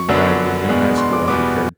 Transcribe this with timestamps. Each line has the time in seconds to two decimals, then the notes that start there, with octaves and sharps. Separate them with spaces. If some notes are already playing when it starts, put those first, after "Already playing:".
Already playing: C#6
0.09 F#2 D3 F#3 B3 D4
0.68 E2 B2 G#3 B3 D4
0.98 C6
1.13 D6
1.28 E2 B2 G3 B3 D6